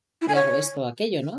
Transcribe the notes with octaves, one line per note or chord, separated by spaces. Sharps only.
E4
G#5
C#5